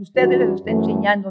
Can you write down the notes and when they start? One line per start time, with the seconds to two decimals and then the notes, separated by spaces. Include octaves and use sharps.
0.16 F#2 E3 G3 D4 F#4
0.65 F#2 E3 A3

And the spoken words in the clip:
usted les está enseñando.